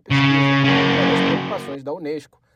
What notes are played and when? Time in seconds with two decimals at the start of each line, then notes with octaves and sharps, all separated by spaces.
0.10 C#3
0.64 C#3 A#3